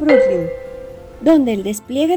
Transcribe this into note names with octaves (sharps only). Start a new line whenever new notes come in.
B4 C5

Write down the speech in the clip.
Brooklyn donde el despliegue